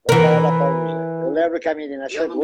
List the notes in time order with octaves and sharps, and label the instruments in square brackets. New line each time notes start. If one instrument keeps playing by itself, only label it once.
[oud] E3 A#4